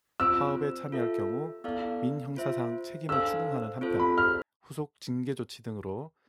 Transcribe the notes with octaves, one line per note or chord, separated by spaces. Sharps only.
C4 F4 C5 E6
F4 A4 E5
B3 E4 A4 D5 F5
F4 C5 E5
D4 A4 C5 F5 E6
C4 F4 A4 C5
B5
F6